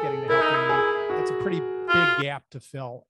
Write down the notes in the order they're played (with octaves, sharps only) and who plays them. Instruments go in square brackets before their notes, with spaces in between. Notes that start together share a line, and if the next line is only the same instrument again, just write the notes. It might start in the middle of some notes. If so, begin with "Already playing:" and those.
Already playing: [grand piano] G#4 A4
[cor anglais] E4 [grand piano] A#4
[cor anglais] D#4
E4
[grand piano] G#4
F#4
[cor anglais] F4